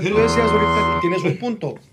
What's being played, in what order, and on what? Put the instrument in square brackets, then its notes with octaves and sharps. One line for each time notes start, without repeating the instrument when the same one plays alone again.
[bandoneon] E2 [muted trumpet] C6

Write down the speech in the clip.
tú decías ahorita, y tienes un punto,